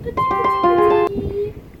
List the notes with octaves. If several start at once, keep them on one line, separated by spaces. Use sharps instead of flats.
C6
G4
C6
F4
G#4
A5